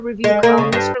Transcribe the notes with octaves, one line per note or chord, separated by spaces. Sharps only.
G#3
A#3
C#3
G2